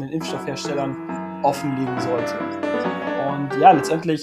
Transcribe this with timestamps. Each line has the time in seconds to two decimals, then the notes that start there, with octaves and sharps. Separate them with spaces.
0.20 F#2 E4
0.28 F#4
0.36 E4
0.65 E3
1.09 F#2
1.53 C#3
1.87 F#4
1.97 G2 E4
2.18 D4
2.40 G2 E4
2.63 D4
2.74 B3
2.84 F#3 C#4
3.02 C#4
3.07 D4
3.28 F#3 F#4
3.50 G4
3.72 C#2 G4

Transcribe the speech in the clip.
den Impfstoffherstellern offenlegen sollte. Und ja, letztendlich